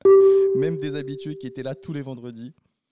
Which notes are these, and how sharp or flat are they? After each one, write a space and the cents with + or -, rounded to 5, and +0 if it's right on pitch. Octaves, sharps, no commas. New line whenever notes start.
G4 -10